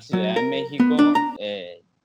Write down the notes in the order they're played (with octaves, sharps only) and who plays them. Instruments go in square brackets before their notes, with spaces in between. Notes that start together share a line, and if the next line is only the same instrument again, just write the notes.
[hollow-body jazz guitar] F#3
A#4
B3
D4
A#5